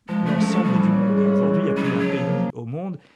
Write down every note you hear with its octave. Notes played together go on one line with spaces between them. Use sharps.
F3 G#3
F3 A3
G#3
A3
G#3
F3 G3
E3
C#4
G#3
C#4
E3
G#3
C#3 G3
F#3
C#3
F#3
F3
A#3